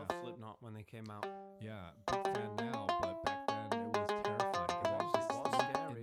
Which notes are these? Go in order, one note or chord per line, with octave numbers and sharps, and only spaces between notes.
F3
G3
F3
G3
G3
G#3
A#3
C#4
F4
E4
C#4
C#4
A#3
G#3
G#3
G#3
G3
F3
F3
E4
F4
E4
C#4
C#4
C4
C#4
C#4